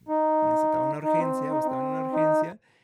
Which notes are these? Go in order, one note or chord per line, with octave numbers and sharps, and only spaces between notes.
D#4
D#4
C4
D#4
C4
D#4